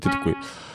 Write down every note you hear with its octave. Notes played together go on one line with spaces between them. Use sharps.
C#4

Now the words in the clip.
Ты такой,